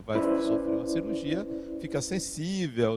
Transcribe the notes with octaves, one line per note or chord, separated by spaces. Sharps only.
C#4 E4 B4 C5 D5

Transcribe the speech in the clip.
vai sofrer uma cirurgia, fica sensível,